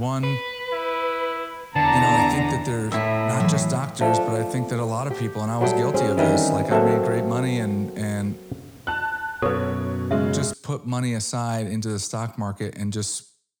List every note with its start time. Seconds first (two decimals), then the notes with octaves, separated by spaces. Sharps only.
0.23 B4
0.73 E4
1.76 E2 D3 A5 A#5
2.92 A2 E4 E5
3.40 E3 F#3 E5
4.01 F3 A3 D4
5.11 G4
5.61 F#3 G3 A3 G5
5.94 C4 C#4 G#4
6.17 D#3 E3 G3
6.71 F#3 A#3 C4 A4 E5
8.87 A5 F#6
9.42 F#2 B2 A4 B4 C#5
10.11 C#3 G#3 E5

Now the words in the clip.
One, you know, I think that there's not just doctors, but I think that a lot of people, and I was guilty of this. Like I made great money and and just put money aside into the stock market and just